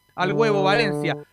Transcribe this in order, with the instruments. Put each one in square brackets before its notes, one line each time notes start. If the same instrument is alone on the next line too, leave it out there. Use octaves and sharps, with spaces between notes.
[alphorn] D3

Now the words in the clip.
al huevo Valencia.